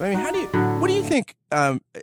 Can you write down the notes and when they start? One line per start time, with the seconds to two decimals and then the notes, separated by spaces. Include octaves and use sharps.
0.14 D#4 F#4
0.34 D5
0.53 A2 D3 F#3 F#4